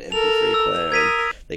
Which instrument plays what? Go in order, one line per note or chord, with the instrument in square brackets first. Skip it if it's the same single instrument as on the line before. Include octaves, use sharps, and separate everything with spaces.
[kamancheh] A4 A#4 [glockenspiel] F7
[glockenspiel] E6
[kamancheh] A#4 D#6 [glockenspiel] G#6 B6 D#7